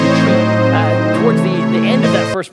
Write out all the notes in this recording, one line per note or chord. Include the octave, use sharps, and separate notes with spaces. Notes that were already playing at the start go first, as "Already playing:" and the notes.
Already playing: A2 E3 C4 D#4 C5 C#5 D#5
A2 F#3 C4 D#4
C3 E3 A3 C#5
A2 C5 D#5